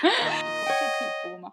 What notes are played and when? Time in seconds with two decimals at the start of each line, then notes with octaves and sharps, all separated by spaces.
0.21 A#2 D#3 D#5 A#5
0.66 C#5 F#5 G5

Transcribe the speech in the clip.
以后这个可以播吗？